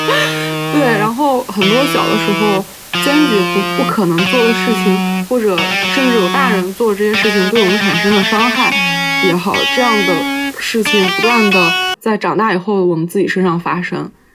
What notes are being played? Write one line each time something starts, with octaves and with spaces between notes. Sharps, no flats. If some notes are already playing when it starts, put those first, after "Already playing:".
Already playing: D#3
E3
F3
F3
F#3
F#3
G3
F#3
G3
G#3
A3
G#3
G3
G#3
G#3
A3
A3
C4
C#4
C#4
D4
F#4
G4
F4
F#4
F#4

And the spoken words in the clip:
对，然后很多小的时候坚决不不可能做的事情。或者甚至有大人做这些事情对我们产生的伤害也好，这样的事情不断的在长大以后我们自己身上发生。